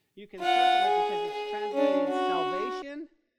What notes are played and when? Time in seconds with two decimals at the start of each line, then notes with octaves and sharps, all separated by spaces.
0.40 F4 F#5
0.84 G#4
1.31 G#4
1.73 C#4 D4
2.09 F#4